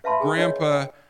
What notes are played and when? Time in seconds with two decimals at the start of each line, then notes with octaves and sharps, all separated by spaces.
0.04 B4 E5 F5 A5 B5 C6
0.20 G#4 G5 G#5
0.37 D4 D#4 A#4 C#5 D#5
0.71 G5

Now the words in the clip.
grandpa,